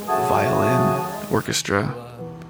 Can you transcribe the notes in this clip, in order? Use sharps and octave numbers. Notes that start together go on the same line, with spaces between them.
C#3 A3 F#4 G#5 A5 D#6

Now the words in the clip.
violin, orchestra.